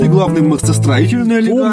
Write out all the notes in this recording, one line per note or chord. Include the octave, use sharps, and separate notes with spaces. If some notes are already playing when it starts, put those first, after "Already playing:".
D#3
E3
A2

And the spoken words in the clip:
ты главный мостостроительный олигарх.